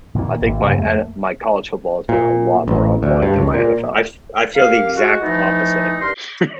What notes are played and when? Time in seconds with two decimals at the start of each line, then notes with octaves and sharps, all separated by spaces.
0.15 A#2 D#3 A3 A#3
0.41 G#1 C#3 A#3
0.63 G2 C#3
0.78 F2 A3 A#3
2.09 A#2
2.68 A1
3.03 D2
3.22 G2
3.36 C#2
3.54 A#2
4.55 A#3 G4 F5
4.96 G#3 F#4
5.22 E3 F3 A3 D#4
6.01 G2 A#4 C6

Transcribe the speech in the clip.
I think my my college football has been a lot more on point than my NFL. I, I feel the exact opposite.